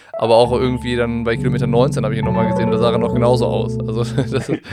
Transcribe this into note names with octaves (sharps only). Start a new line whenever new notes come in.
E5
F#5
G#5
D2 D3 A3 A5
C#2 C#3 F#3 B3
E2 B2 F#3 A3 A5
A5
C#5
B4
A4
C#2 B2 A3